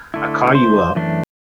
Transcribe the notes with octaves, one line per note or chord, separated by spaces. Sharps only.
D3 A3 E4
C5
F#2 E3 A3 D4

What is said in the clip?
I call you up,